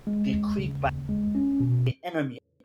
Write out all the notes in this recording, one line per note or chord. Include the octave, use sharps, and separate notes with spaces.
G#3
D#2
C#3
D#2
G#3
C#4
B2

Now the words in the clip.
decreed by the enemy